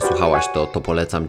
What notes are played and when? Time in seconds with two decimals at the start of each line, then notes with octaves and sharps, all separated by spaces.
0.01 F#4 G4 B4 C5 D5
0.33 C#5 F#5 G#5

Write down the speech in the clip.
słuchałaś, to, to polecam